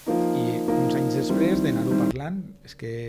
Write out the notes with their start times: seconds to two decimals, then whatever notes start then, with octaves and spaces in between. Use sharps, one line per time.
0.06 F3 A#3 D#4
0.68 F3 A#3 D#4
1.29 D#3 G3 C4 E4
1.90 D#3 G3 C4 E4